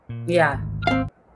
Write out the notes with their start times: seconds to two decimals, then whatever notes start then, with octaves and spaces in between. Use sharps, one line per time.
0.09 A#2
0.53 G#1 D2
0.87 C4 F5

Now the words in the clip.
Yeah.